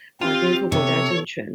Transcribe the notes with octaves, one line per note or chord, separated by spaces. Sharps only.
C4 F4 G4
C3 A4 C#5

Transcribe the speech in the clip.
呃颠覆国家政权。